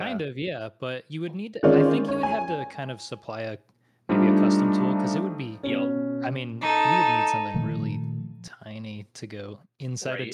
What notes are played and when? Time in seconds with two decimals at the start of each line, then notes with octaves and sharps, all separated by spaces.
1.63 D#3 G#3 C4 C#4 F4 D5
2.08 C#5
2.23 G#5
4.09 F3 G3 A3 D4 D#4
5.63 B2 C#4
6.61 D#4 A4
7.54 A#2 D#3 F3 A3